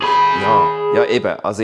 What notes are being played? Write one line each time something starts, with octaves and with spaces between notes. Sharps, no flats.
G#4 B5